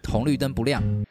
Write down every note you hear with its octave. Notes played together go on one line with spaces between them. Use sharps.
F#2
G#2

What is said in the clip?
红绿灯不亮